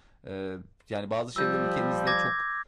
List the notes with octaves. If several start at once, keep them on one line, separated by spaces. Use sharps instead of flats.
F3 G3 E6 G6
D6 G#6 A#6